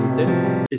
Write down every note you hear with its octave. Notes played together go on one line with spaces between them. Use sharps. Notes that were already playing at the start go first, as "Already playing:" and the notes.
Already playing: A2 C3
B2
F3
G3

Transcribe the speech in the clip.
hôtels et